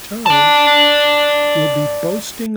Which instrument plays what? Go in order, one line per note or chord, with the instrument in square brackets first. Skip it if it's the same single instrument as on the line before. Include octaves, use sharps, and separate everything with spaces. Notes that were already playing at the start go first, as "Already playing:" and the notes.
[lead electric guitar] D5 A5